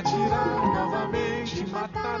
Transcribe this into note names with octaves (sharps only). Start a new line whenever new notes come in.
C#3 G#5
D2
E3
B5
G3 A#5